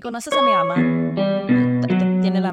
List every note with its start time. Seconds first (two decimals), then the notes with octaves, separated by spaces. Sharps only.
0.32 C#5
0.76 E2
1.17 G3
1.49 B2
1.90 F#3